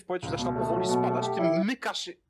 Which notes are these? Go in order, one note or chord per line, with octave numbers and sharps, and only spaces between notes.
C#2
B2
A3
F#3
B2
A3
G4
E4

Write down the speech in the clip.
w powietrzu zaczyna powoli spadać, ty mykasz